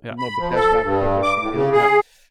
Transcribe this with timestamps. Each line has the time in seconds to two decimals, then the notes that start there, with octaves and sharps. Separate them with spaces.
0.19 B5
0.39 F3
0.55 A4
0.83 G2
1.23 D6
1.40 A2
1.53 C#3
1.72 G#4